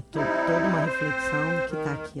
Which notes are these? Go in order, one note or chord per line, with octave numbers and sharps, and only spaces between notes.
G3 C4 D#4 E4
C4 C5
D#3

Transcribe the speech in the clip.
to, toda uma reflexão que está aqui